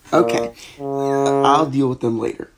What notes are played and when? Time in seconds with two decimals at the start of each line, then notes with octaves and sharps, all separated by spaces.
0.14 A#2
0.80 C#3